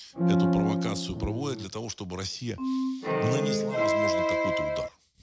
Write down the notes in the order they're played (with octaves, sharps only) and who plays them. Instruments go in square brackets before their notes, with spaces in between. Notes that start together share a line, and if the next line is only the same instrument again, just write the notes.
[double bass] F3 C#4
A2
[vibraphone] C4
[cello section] C3 D#3 F#3 [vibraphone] A4 C5
[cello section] G#3
[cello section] E4 C5 [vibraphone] D#5 E6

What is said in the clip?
эту провокацию проводят для того, чтобы Россия нанесла, возможно, какой-то удар.